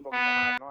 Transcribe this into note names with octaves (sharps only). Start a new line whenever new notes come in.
B3